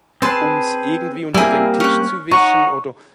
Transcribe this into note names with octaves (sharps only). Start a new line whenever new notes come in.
C4 G#4 B4 A5 C6
G3 A#3 C4 E4 G#4
C#4 F#6
D#4 C#5 F#5 C#6